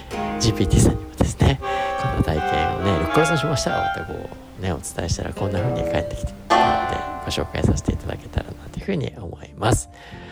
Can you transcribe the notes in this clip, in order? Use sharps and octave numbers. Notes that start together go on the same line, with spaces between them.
D#3 G#3 F4
C4 G4 C#5
G4 C5 F#5
D#3 E4
C#5 F5 G#5
E5
F5 G5
G#3 C5
G#2 B2 E3 D5
A3 C4 D4 F#4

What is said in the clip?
GPT さんにもですね、こんな体験をね、ルッコラさんしましたよってこうね、お伝えしたらこんな風に帰ってきたので、ご紹介させていただけたらなというふうに思います。